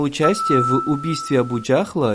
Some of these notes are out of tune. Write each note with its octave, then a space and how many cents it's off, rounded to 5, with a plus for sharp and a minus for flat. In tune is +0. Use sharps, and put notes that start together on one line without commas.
E6 +5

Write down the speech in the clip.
участие в убийстве Абу Джахла